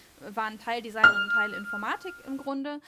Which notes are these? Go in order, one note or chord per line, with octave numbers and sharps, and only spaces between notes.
F6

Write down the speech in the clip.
war ein Teil Design und ein Teil Informatik im Grunde.